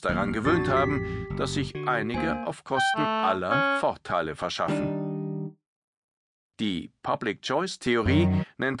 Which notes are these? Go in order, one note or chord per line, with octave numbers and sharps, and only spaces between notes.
D#1 B1 A#3 F6
A1 F2 G#2 D4 F#4 A6
G4 B6
F#1
D3 F#4
D2 A#3 C5 G#5
G5
A3
C#4
D#3 G3 D4 D#4
F#2 D#3 F#3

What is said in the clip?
daran gewöhnt haben, dass sich einige auf Kosten aller Vorteile verschaffen. Die Public Choice Theorie nennt